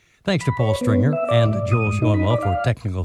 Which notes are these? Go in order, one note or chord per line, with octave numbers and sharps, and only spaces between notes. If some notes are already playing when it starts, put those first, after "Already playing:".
B5
C#5
B3
E5
D5
A2
D#6
G#2
D#4
B5
D5
F5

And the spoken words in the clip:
Thanks to Paul Stringer and Joel Schoenwell for technical